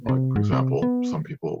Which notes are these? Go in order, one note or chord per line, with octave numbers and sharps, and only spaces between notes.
C3
G#2
C3
B3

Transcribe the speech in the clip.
like for example, some people